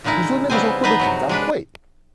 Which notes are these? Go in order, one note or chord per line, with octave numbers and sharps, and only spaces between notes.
A#2 D3 G#3 D#4 E4
C#3 G3 B3 C4 C5 G#5
B3 D#4 G#4 B4
C3 F#3
G#3 D4 B4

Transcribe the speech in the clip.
你说那个时候会不会紧张？会。